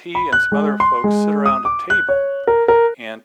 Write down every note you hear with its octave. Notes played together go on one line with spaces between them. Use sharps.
B5
F#6
G#3
C6
G#3
D#6
D6
F#6
C#5
A#4
A#4